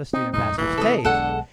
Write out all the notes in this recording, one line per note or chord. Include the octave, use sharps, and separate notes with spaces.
C4 D#4
F2 G#2 D#4
D#1 A1 A#2 E3
C3 A4 D#5
B1 E2 D3 G#3 A4 F#5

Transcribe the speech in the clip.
of student pastors take